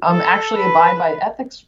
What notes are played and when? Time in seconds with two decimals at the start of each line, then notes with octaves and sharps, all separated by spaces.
0.10 A4
0.56 B4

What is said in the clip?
um, actually abide by ethics